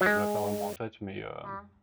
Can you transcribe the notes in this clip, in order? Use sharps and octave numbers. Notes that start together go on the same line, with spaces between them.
F#3
G#3